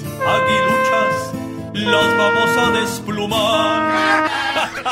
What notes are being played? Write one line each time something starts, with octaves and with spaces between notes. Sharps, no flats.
C5
A#4
D#4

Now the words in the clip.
aguiluchas las vamos a desplumar.